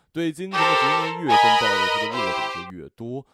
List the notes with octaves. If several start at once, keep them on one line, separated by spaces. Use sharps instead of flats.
G4 A4 A#4 C5
A#4 D#5 G#5 B5
B4
E4 G4 C5